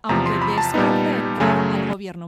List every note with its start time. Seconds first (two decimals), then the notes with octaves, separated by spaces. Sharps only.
0.09 E2 C3 F3 A#5
0.26 C6
0.42 B5
0.58 A5
0.74 A#2 G3 B3 D#4
1.40 F#2 C#3 F#3 A3 G#5